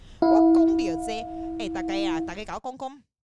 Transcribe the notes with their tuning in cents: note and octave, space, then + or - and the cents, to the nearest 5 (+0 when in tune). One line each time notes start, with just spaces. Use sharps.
E4 -10 F5 +30